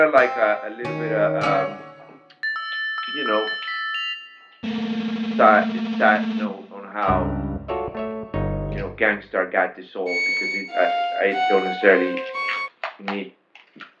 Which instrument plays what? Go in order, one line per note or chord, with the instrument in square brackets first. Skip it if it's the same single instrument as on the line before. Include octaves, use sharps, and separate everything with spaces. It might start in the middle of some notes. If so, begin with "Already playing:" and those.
[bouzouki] C4
[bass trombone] D#3 [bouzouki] C#4
[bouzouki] D3 C#4 F#5
[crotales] A6
E6
E6
E6
A6
B6
F7
[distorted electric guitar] A3 A#3
[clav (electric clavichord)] C#2 G2 D5 E5 G5 A#5
F4 F#4 A4 C#5 D5 E5
A3 C#5 E5
G1 D#4 C#5
[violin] C#7
F5
F#5
C5
C#6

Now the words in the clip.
of like a, a little bit of um, you know sad sad note on how you know, Gang Starr got dissolved because it, I, I don't necessarily need